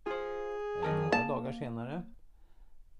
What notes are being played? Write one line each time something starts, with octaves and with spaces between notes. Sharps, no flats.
F4 G#4 C5
D#3 A#4 A5
A#3 A5